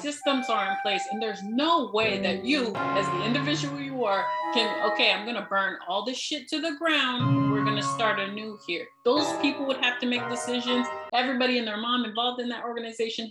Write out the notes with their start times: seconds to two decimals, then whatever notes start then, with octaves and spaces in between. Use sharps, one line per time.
0.22 G5
2.00 G3 B3
2.29 F#4
2.75 D3 C#4 F4 C5
4.03 D#5 B5
4.42 E4 D#5 G#5
7.20 C#3 C6
7.57 C#6
9.16 E4 G4 D5 D#5 G#5 A5
10.16 A#4 D#5 F5 F#5 A#5 C6
10.67 G4 D#5 A#5 C6 E6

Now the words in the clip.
systems are in place. And there's no way that you, as the individual you are, can, okay, I'm going to burn all this shit to the ground and we're going to start anew here. Those people would have to make decisions everybody and their mom involved in that organization